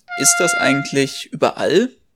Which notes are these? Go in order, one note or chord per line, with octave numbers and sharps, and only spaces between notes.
F5